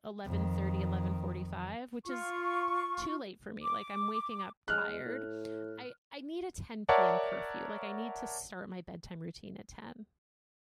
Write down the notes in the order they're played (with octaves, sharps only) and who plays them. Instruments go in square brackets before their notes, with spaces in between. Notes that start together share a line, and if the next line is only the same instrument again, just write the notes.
[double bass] F2 D#3
[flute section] F4 C#6
D6
[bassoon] G#3 [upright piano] F6 F#6
[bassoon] A2
[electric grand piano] A#4 C#5 D5 E5 F#5 A5